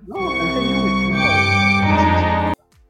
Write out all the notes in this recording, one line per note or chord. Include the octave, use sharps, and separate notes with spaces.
C2 C#6
G2 G5 D6 C#7
F2 G#3 D4 D#4